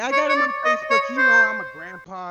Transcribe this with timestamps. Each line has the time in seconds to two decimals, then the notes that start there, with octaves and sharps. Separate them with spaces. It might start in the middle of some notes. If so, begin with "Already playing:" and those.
0.12 C#5
0.29 C#5
0.37 D5
0.64 D#5
0.90 C#5
1.18 C5